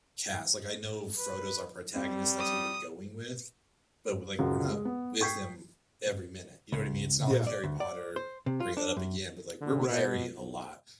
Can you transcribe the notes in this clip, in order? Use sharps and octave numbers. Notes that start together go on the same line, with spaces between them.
B4
G3 C4
D#6
C#2 F#2 F4 F#4 G#4
G#3
B3
G5 C#6 G6 G#6 B6 C7
C#2
A#2
D5
D2
D5
C5
C3
F4
D4
F#2
D3
B2
B1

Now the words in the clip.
casts. Like, I know Frodo's our protagonist, that's who we're going with, but like, we're not with him every minute. You know what I mean? It's not Yeah. like Harry Potter, bring that up again, but like, we're with Right. Harry a lot.